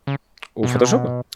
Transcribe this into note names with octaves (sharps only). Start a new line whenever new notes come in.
C#3
B2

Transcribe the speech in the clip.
У фотошопа?